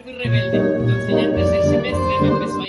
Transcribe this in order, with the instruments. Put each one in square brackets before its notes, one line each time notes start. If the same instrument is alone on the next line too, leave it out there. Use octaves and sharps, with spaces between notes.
[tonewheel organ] A#2 [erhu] C#5
[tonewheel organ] G3 A#3 D#4
[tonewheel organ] A#2 [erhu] C#5
[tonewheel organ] G3 A#3 D#4
[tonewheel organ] F2 [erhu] D5
[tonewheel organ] D3 G3 A#3 D4
[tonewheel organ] F2 [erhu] C5
[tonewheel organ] D3 G3 A#3 D4